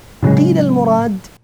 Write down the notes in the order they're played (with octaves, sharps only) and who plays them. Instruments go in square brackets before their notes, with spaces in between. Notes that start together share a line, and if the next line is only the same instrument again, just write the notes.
[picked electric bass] A2 C#3 F#3 G#3